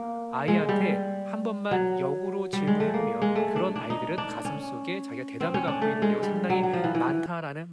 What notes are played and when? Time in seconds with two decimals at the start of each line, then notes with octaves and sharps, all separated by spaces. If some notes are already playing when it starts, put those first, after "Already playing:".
Already playing: A#3
0.48 G#3
0.69 G3
1.71 F#3
2.53 G3
2.67 G#3
2.80 A3
2.94 A#3
3.22 G#3
3.35 A3
3.56 D4
3.76 D4
3.90 D#4
4.18 D4
4.45 C#4
5.40 C4
5.54 C#4
5.68 D4
5.82 A3
6.02 G#3
6.23 G3
6.50 F#3
6.63 F#3
6.73 F3
6.84 E3
6.95 E3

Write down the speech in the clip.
아이한테 한 번만 역으로 질문을 해보면 그런 아이들은 가슴 속에 자기가 대답을 갖고 있는 경우가 상당히 많다라는